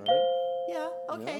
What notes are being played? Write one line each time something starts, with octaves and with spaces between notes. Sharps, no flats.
C5 F5 G7